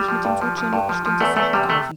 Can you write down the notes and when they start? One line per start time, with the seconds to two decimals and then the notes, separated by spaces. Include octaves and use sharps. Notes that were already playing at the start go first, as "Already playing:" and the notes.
Already playing: G3
0.08 F3
0.25 G2
0.41 F3
0.58 F3
0.73 G2
0.89 F3
1.06 F3
1.20 E2 A3
1.37 E2 A3
1.53 C3 G3
1.69 C3 A3